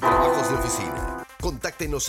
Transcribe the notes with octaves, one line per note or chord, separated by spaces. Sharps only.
C3 E3 F3 B3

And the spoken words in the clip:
trabajos de oficina. Contáctenos